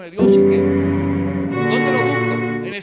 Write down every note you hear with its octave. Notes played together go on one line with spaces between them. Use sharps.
F#2 C#3 E3 G3 B3
A#2 D3 F#4